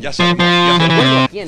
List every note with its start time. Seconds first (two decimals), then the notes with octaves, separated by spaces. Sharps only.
0.20 F3
0.39 F3
0.80 E3
0.90 E3
1.00 C3